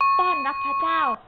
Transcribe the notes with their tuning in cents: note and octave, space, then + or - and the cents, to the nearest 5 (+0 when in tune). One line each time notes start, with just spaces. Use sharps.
C#6 -15